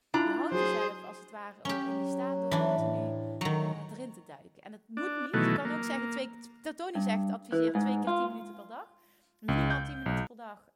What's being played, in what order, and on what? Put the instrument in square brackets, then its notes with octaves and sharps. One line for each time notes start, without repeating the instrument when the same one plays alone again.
[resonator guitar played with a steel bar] D4 A#5 [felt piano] E4 F4
[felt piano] F#3 [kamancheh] G#4 C5
[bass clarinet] F#3 [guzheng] C#4 G4
[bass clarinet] F#3
[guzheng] E3 D4
[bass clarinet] A2
[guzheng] D#3 F#3
[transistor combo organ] D4
B2 D#3 E3 F#3 A3
A#3
[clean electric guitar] G2
E3
G#2
F4
[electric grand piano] C#2
G6
B1